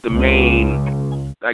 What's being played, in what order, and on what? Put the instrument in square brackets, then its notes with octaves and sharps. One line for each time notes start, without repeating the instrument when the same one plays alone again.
[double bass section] C#2